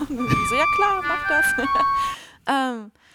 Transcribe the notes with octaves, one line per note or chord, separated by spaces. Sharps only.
D6
D4
G5
C#6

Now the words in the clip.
Und sie so, ja klar, mach das. ähm,